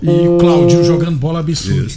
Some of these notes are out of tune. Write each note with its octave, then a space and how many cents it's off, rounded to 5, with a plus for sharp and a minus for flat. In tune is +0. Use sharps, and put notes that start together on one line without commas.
F3 -20